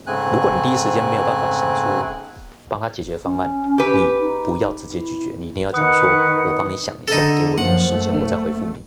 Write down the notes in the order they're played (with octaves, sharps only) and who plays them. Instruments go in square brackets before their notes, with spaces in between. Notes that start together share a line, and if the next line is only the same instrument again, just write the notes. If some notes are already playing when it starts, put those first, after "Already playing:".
[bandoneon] G#2 C#3 A3 C4 G#5 F#6
[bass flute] C#4
[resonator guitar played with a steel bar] G4 B4
[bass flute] D#4
E4
[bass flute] D#3 [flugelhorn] B4 [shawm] F#5 [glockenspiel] D#6 C#7
[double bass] D3 [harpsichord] D#4 A4
[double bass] F#2 F3 [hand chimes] A#3 C#4 C5 [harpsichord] F#5
[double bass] A3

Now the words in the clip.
如果你第一时间没有办法想出帮他解决方案，你不要直接拒绝，你一定要讲说，我帮你想一下，给我一点时间，我再回复你。